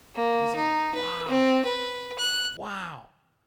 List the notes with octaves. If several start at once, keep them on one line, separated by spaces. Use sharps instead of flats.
A#3
D#4
B4
C4
B4
F#6